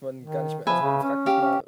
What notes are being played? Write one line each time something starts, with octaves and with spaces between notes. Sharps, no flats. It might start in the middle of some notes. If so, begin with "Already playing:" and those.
D#3
F3 B4 E5 G#5
C#3
C#4
G4 F5
C#4